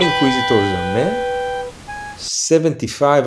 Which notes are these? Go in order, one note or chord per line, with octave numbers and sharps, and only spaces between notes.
B4 G5
G#5